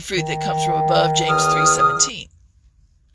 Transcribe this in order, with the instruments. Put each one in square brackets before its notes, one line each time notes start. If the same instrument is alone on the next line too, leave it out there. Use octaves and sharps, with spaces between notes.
[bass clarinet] D#3
[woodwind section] E2 D#6 F6